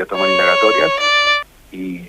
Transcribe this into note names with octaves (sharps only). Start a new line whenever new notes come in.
C#5
D5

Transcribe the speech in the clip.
a tomar indagatorias y